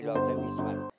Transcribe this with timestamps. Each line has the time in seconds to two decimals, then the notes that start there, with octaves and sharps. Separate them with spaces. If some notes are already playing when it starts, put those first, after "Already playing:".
Already playing: D3
0.15 G1 C5
0.37 G1
0.58 G1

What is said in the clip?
لازم نیست من